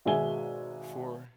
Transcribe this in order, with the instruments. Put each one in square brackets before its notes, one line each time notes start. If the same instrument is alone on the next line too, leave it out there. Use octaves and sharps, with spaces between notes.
[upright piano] G#1 B2 G#3 E5 G#5 G7